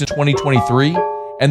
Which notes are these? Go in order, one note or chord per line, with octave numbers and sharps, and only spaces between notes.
D5
G4 A#4 A#5 C6
F5 G#5 D6
G#4 D5 A5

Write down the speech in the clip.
in 2023, and